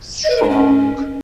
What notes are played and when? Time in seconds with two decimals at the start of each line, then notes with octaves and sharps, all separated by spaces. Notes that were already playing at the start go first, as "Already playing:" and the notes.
0.24 D#5
0.30 B4
0.37 A#4
0.43 D4
0.49 C#4